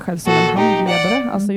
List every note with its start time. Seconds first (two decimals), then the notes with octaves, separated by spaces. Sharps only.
0.25 A#2 F#4 A4
0.57 D#4 G4
0.88 D5 F#5